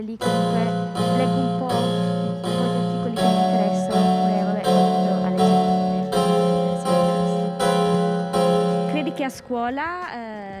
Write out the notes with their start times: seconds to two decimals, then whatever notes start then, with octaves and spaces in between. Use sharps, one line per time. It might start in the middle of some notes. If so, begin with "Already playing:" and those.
0.21 A#2 F3 G#3 B4
0.95 A#2 F3 G#3
1.69 A#2 F3 G#3 C#5
2.44 A#2 F3 G#3
3.16 D3 F#3 A3 C#5
3.91 D3 F#3 A3
4.64 D3 F#3 A3 C5
5.38 D3 F#3 A3
6.12 C#3 F3 G#3 C4 C5
6.85 C#3 F3 G#3 C4
7.60 C#3 F3 G#3 C4 B4
8.33 C#3 F3 G#3 C4